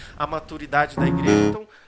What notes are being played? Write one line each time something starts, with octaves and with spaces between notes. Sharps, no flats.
E2 C#3 F3
G#2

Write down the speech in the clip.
a maturidade da igreja. Então,